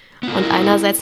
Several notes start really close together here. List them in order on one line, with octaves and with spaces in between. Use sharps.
B3 F4 A4 A#4 E4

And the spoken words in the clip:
und einerseits